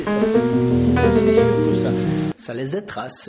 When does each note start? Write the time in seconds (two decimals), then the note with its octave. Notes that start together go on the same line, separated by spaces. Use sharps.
0.07 G#3
0.21 A3
0.34 B2 A#3
0.52 B2
0.69 E2
0.87 E2
0.96 B3
1.03 G3 A#3
1.15 A3
1.20 G3
1.26 A3
1.37 A#2 A#3
1.55 D#4
1.71 F#3
1.89 F#3
2.05 D#3